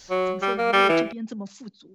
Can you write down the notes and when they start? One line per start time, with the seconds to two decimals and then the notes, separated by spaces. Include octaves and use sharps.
0.10 F#3
0.42 G3
0.58 A#3
0.73 G3
0.89 E3